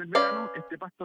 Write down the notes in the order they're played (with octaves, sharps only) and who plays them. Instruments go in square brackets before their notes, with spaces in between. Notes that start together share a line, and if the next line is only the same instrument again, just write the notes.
[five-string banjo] C#4 B4 D5 F5